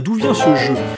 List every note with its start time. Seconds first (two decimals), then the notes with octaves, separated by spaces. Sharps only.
0.20 A2 C#3 F3 G#4 A#4 C5
0.39 C#3 C5 D#5 E5 G5
0.58 B3 C#4 G#4
0.75 E2 A2 D#3 D4 D#5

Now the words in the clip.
D'où vient ce jeu?